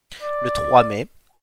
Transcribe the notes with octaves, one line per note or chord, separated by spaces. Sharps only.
D5